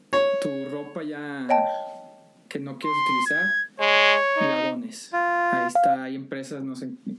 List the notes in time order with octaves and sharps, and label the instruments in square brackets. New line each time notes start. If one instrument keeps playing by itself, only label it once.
[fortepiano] C#5
[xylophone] C#5 D#5 G5 A5
[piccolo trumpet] C6
G#6
[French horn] G#3 [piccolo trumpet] C#5
[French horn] D#4
[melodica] F4
[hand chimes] F5